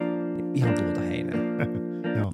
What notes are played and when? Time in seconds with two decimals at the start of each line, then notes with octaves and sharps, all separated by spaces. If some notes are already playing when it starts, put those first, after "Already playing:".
Already playing: F3 A#3 D4
0.63 F3 A#3 D4
1.33 F3 A#3 D4
2.04 F3 A#3 D4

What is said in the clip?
niin ihan puuta heinää. Joo.